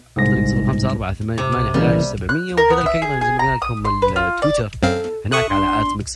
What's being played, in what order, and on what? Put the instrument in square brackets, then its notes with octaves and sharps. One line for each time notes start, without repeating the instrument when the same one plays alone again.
[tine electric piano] C2 G#2 A#6
[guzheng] C3
[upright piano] C#3 A#3 [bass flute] E3 [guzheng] G3
[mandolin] F#6
A#4
B3
E5
G#4
G#4
A#5
D#6
C6
B4
F4
D5
[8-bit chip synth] F#2 C4 F5 [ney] A4
[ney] A4 [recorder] E5 [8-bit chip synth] C#6 D#6 F#6
[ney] D4 [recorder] C6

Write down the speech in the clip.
عن طريق صفر خمسة أربعة ثمانية ثمانية أحداش سبعمية وكذلك أيضا زي ما قلنا لكم التويتر هناك على at Mix